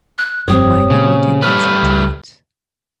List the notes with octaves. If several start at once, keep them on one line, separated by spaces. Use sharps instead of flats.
F#6
F1 G2 C4 G4 C#5 D#6
A#2 C#3
G3 A3 B4 F6
C#2